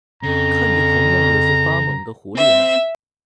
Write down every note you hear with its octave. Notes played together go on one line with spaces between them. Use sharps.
F2 C#3 A#5
C4 E5